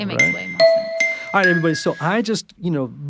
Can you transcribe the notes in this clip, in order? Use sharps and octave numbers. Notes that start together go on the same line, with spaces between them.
C7
E5
C7
G#6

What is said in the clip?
It makes right? way more sense. All right, everybody. So I just, you know,